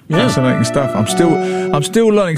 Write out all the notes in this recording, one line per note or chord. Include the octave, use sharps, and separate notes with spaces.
D4 E5
A#2
F#3 F#5